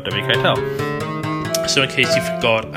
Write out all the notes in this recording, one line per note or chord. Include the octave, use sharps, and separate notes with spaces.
C3
C3
C#3
D3
D#3
D#3
E3
E3
F3